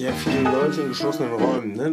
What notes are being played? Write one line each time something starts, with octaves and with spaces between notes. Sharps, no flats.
D#2
F#1 C2 A2 C3 G3 E7
G#4 A4 D#5 G#5 D#6 F#6
D3 F#3
D#3 E4
E3 F#3 A3 D4 G4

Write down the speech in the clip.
Ja, viele Leute in geschlossenen Räumen, ne?